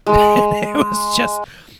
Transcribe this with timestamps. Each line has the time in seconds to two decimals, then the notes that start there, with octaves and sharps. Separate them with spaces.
0.06 G#3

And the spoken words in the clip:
it was just